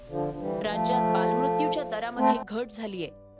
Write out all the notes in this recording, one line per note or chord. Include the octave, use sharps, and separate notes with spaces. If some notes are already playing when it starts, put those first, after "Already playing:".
D3 F3
E3 G3
F3 A3
A3 C4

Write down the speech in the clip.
राज्यात बालमृत्यूच्या दरामध्ये घट झालीय.